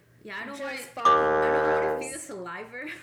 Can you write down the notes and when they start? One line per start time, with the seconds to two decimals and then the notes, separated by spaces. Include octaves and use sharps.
1.05 D#2 D6